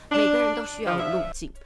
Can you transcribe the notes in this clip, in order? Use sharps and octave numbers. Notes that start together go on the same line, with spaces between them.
D4
F3
E5